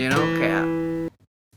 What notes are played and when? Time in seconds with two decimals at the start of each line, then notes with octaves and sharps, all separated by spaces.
0.11 F#3
0.16 E3